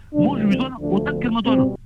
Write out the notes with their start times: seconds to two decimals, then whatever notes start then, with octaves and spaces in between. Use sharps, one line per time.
0.13 D2 C3 E3 G3 D4
0.45 C4
0.78 D2 D3 F3 A3 D4
1.43 B2 G3 C4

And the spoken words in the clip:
Moi, je lui donne autant qu'elle me donne.